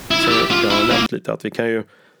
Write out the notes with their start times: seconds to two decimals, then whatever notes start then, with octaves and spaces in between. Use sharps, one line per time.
0.11 E4
0.31 G4
0.51 F4
0.71 E4
0.91 A#3